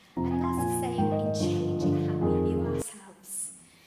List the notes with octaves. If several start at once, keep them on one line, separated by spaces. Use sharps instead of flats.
F2 C3 F3 A#5
G#5
C6
A#2 F3 G#5
G#2 D#3 G5
D#5
D#5
G2 D3 F3
G2 D3 F3
F2 D#3 G#4
C3 D#3